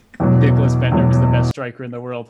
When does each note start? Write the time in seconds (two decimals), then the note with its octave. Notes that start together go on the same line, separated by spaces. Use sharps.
0.20 E2 B2 F#3
0.92 E2 B2 F#3